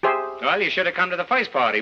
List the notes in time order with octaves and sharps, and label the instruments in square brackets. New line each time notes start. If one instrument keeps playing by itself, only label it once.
[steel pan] G4 G#4 C5 E5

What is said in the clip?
Well, you should have come to the first party.